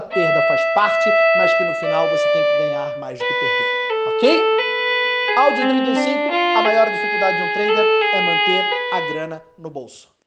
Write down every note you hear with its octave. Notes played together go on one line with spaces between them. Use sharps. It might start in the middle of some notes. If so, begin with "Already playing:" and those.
E5
E5
D5
B4
A4
A4
B4
G#4
C4
D4
F4
G#4
A4
G#4
B4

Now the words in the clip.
perda faz parte, mas que no final você tem que ganhar mais do que perder. Ok? Áudio 35, a maior dificuldade de um trader é manter a grana no bolso.